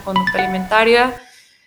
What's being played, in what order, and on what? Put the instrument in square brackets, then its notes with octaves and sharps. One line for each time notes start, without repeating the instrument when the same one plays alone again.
[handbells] B5
A6
F#5